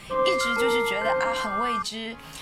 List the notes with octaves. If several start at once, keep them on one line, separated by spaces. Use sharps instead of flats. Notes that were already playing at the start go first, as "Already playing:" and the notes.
C5 D6
C7
F6
A#4 A5
C7
A5
C5 G6
G6
G6
D6
D6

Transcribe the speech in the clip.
一直就是觉得啊很未知，